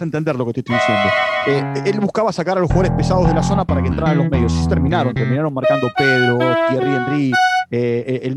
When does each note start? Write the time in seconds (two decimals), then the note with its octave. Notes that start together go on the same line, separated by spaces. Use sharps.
0.69 D#5 E5 F#5 C6 C#6
1.52 C#3
2.70 E1
3.24 F1
3.68 F2
3.90 D2
4.06 E3
4.33 E2
4.90 A#2
5.16 C3
5.64 D#5
5.97 F#5
6.40 E4
6.79 F#4
7.33 F#5